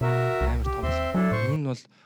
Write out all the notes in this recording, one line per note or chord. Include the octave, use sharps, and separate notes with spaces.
B2 F#4 A#4 E5
C2
G4
D#2 C4 E5 C6
F#3 D4 E4 A4
A2 C5 C#6